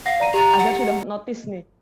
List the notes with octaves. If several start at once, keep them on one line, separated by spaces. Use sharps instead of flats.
F5 F#5 A#6 C7
D5 A#5 D#7
G4 A#5 A6
F#5